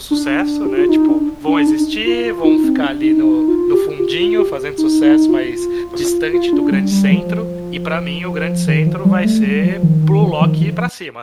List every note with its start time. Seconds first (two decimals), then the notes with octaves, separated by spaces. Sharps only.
0.11 D4
0.66 G4
0.77 F4
0.89 D#4
1.08 D4
1.47 D4
1.67 D#4
2.06 F4
2.25 F4
2.44 D#4
2.64 C4
2.83 D4
3.02 D#4
3.22 D#4
3.48 F4
3.74 G4
4.00 F4
4.19 F4
4.39 G4
4.78 D#4
5.03 D#4
5.29 F4
6.33 F4
6.53 D4
6.71 G3
6.91 G3
7.11 F3
8.67 D#3
8.86 F3
9.05 G3
9.24 A3
9.44 G3
9.64 F3
9.83 D#3
10.02 D#3
10.22 F3
10.41 D#3
10.60 F3